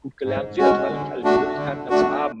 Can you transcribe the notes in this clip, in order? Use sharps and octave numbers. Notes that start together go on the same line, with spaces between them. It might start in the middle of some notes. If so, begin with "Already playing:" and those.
G#2
G#3 C#4 F#4
D3
A3 D4 F#4
D3
A3 D4 F#4